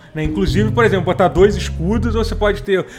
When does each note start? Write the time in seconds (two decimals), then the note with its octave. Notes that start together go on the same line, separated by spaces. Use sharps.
0.25 D#4
0.46 G#1 C3
1.38 C#2 C#3
1.92 E1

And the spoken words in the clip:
Né? Inclusive, por exemplo, botar dois escudos, ou você pode ter.